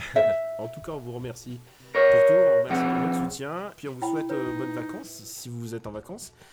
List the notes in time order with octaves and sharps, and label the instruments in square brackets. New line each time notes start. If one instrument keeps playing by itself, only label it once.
[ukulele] E5
[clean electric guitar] A#4 C#5
F3 C4 G#4 F#5
[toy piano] E4 G5 B5
[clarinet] D#4 [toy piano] B4